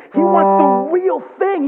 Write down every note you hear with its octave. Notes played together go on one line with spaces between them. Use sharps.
G3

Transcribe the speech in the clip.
He wants the real thing.